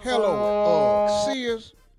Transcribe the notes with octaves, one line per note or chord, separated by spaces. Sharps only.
G#3